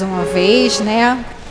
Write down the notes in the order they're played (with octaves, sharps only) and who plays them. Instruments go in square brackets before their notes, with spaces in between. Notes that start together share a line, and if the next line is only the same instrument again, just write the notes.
[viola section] G3 C#4 G#4 C#5